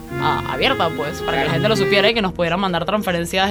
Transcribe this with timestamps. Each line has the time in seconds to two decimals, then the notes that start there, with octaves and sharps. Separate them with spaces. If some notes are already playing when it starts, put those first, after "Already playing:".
Already playing: E3 A#3
0.10 C#3 F4
0.38 F2
0.65 E4 G#4
0.93 C4
1.20 F3 G#4
1.47 C#3
1.74 C4 G4